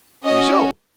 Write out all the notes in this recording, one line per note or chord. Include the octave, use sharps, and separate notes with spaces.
C#4 F#4 D#5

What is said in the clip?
You show.